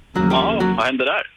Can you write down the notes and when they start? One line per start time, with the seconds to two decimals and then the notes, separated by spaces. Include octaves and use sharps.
0.15 D#2 C#3 F3 F#3 A#3 F#4
0.30 G3 G4
0.60 F#3 F#4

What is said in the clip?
Ja, vad hände där?